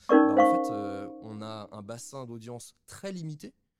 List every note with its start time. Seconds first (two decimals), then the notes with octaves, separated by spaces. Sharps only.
0.09 C#4 D#4 A#4 D5 C#6
0.37 C5 F5 C#6